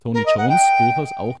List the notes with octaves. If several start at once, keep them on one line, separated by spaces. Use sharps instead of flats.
A#4
D#5
F#5
G5